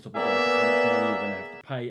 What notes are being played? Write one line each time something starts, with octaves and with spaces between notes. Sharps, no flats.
A#3 B3 G#4 D5 E5